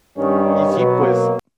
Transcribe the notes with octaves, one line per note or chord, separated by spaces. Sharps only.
G2 D#3 G3 C#4
C#4
B2 F#3 B3
A#3